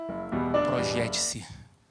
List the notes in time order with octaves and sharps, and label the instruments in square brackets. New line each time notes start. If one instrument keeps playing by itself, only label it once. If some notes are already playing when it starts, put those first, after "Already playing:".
Already playing: [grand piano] E4
F#1
E2 B2 G3 B3
F#1 D4 D5
E2 B2 G3 B3
F#1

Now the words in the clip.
Projete-se,